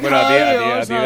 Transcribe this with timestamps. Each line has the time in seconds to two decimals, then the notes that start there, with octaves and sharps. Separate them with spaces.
0.16 F5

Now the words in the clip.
Bueno, a ti, a ti, a ti ¿sabes?